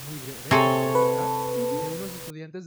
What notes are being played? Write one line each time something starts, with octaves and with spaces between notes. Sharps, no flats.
C3 C4 G#4 A4 C#5
B4